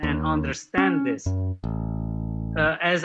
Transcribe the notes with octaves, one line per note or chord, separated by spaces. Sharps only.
D#2
C#4
F#2
A1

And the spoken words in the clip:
and understand this. Uh, as